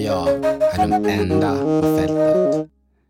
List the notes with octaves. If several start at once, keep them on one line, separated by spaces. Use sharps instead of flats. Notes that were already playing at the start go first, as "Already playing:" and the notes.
Already playing: C#3
C#5
C#5
D#5
D#5
G#2 F#5
F#5
G#4
G#4
D#3 F#4
C#3
C#4
D#3
D#3 D#5
D#5
D#3
D#5
F#3
C#3
D#3